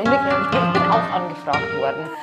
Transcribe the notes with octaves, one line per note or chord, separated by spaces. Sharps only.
C#4
D4
F3
D4
D#4
A#4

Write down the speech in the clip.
Und mich, ich, bin, ich bin auch angefragt worden.